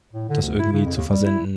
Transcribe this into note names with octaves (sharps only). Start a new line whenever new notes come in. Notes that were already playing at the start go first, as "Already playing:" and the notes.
A2
D3
D2
E4
C#3
F2
D#2
G3
E4